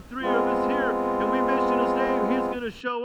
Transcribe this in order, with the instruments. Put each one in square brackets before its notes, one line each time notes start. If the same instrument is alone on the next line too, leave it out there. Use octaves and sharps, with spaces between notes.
[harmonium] G#3 B3 C4 F4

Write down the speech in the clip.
three of us here and we mention his name, he's going to show